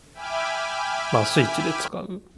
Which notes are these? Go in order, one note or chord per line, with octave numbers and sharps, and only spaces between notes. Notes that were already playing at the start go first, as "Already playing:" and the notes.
E5 G5 G#5 B5 D6 F6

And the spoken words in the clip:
まあ、スイッチで使う